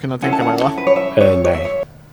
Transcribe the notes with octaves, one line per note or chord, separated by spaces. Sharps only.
C#4 E4 A4 F#5
A5
F#5
B4
C#5
E5
C#5
C#5
E5
C#5